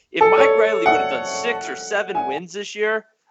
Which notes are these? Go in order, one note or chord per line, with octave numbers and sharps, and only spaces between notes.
A4
C#5
F#5
G#5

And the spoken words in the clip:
If Mike Riley would have done six or seven wins this year,